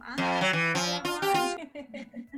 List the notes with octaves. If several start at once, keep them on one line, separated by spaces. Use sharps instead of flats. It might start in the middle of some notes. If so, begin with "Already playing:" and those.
F2
F#3
E3
F3
F4
G4
F4